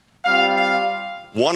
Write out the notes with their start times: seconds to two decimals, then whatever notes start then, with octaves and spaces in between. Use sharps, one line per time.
0.25 G3 C4 F4 F5
0.57 F5